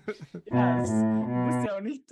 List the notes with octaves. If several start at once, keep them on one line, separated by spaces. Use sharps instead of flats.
B2
A2
B2